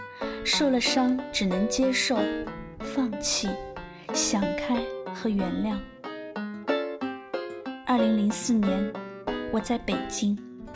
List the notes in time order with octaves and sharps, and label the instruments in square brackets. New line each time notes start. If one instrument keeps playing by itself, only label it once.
[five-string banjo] A3 C#4
F#3
B3 D4 F4
D4
F#4 B4 D5
G3
A#3 D#4 G#4
E3
A3 C#4
D4
G4 C5
F3
A3 C4 D#4
D4
G4 C5
F#3
B3 D#4
C4
D#4 G#4
G#3
C#4 F4 A4 D5
C4
F4 G#4 C5
C4
F4 A#4 C#5
F3
A3 C#4
G3
B3 D#4 G#4
F3
G#3 C4 E4 G4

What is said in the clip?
受了伤只能接受。放弃、想开和原谅。二零零四年，我在北京，